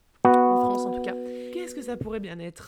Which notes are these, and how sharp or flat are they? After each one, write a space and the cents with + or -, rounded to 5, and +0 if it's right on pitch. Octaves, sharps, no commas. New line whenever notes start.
B3 +0 F#4 +0